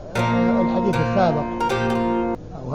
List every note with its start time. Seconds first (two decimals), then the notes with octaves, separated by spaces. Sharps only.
0.15 A#2 F3 A#3 A#4
0.93 A#2 F3 A#3
1.60 A#4
1.69 A#2 F3 A#3 G4
1.90 G4
1.95 F4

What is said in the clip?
آه، الحديث السابق. أو